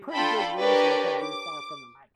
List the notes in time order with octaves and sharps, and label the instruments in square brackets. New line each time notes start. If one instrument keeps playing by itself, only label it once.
[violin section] D4 F4 A4 G5 B5
D4 G4 A#4 B4 C#5 D5
D6